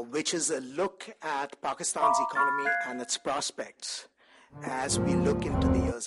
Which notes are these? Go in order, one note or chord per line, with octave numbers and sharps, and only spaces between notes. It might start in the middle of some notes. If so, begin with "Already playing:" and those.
E5 F5 A#5 B5 C#6 D6
B5 C#6 F6 A6
F5 F#6 G#6 C7
D3
C#2 G2 A#2 F3
F1 D2 G2 B2 F#3 C4